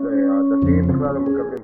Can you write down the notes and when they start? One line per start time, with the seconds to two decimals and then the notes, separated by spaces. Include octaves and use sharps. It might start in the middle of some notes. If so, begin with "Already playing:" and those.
Already playing: C#4
0.62 F2 C#3 F3 C4
0.84 C4
1.05 C#4
1.26 G#4